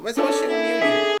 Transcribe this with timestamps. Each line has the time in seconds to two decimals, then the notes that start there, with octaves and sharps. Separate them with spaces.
0.16 C#4 D4 A4 D5 A5
0.49 E4
0.81 D4 G#4 A4 E5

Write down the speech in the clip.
Mas eu achei humilde.